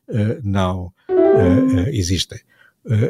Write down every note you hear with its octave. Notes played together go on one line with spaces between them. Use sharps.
F#4
E4
G4
A3
C4